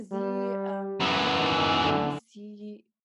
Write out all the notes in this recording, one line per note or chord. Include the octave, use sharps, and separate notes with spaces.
G3
F#2 E3
D#3
D3